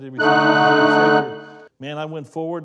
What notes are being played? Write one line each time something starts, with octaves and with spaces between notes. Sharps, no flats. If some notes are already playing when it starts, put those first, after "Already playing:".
D3 A3 D#4 F#6